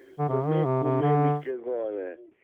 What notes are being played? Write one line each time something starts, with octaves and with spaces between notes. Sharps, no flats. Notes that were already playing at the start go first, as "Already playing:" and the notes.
D3
C3
D#3
C3
C3
D3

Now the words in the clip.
como é que o médico agora